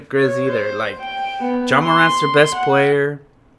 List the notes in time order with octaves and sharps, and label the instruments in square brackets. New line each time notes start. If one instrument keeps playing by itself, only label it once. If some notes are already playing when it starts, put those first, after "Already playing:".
[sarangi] C#5
C5
G5
B3
C6
F#5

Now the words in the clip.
Grizz either. Like Ja Morant's their best player,